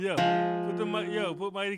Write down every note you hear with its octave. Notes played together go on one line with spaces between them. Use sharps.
F3 G#3